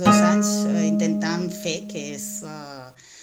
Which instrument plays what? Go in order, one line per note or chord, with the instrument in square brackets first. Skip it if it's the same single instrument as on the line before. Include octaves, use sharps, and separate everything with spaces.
[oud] G#3 D#5